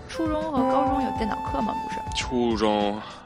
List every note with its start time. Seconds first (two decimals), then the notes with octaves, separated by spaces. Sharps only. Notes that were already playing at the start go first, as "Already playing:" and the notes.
0.13 C5
0.57 C4 B5
0.93 A5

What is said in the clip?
初中和高中有电脑课吗？不是，初中，